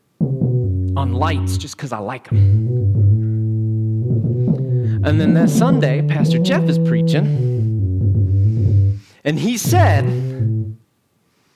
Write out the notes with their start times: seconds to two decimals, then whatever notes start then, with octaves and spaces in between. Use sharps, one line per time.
0.21 C3
0.41 B2
0.64 F#2
2.32 F#2
2.37 G2
2.51 A2
2.66 B2
2.80 G2
2.95 G2
3.09 A2
4.02 B2
4.10 A2
4.24 A2
4.32 B2
4.47 D3
4.54 C3
4.68 B2
4.83 A2
4.97 F#2
5.11 A2
5.20 F#3
5.26 E3
5.40 F#3
5.47 D3
5.55 E3
5.69 D3
6.20 D3
6.27 E3
6.41 F#3
6.56 E3
7.14 D3
7.36 B2
7.57 A2
7.79 F#2
8.01 F#2
8.15 F#2
8.29 G2
8.44 A2
8.57 F#2
8.65 G2
9.66 A2
9.74 G2
9.95 B2
10.17 C3
10.39 A2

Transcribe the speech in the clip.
on lights just because I like them? And then that Sunday, Pastor Jeff is preaching, and he said,